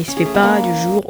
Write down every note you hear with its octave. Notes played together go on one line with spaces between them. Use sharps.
C#4
G#4
A3
B3
A#3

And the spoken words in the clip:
ne se fait pas du jour